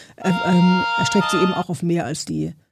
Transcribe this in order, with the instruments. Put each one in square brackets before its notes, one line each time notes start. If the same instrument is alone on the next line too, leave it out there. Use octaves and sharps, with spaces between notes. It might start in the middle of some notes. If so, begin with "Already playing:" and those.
[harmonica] A#4 F5
D#5 A5